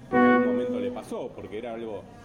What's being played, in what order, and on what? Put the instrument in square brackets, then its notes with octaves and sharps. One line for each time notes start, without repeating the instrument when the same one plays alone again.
[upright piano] B3 [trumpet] F#4